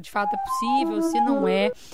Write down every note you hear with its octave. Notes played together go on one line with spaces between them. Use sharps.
G#5
G5
C6
G#5
E4
E4
G#5
C#4
A4
B4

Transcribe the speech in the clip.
de fato é possível, se não é.